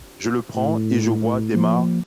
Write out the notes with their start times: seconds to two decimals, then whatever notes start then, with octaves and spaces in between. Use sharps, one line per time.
0.55 A2
1.54 F3 A#3